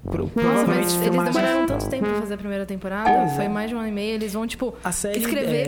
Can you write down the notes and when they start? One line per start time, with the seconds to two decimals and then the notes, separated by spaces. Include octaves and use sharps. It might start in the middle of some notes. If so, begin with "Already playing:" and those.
0.03 F#1
0.36 A#3
0.67 F3
1.34 E4
1.68 G#1
2.01 G#3
3.05 D#4 F#5 G#5 A5